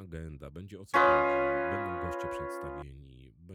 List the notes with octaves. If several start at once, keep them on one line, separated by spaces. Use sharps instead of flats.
C#4 F4 B4 D#5